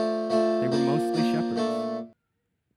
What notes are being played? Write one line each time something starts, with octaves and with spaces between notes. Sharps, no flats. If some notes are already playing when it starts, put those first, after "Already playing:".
Already playing: F3 A3 D4
F3 A3 D4
F3 A#3 D4
F3 A#3 D4
A#2 A3 D4